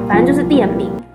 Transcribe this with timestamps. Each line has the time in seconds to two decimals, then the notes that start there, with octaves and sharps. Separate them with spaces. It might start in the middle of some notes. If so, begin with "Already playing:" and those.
Already playing: C2 A#2 G3 A#3
0.12 C2 F3
0.51 A#2 G3 A#3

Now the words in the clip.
反正就是店名。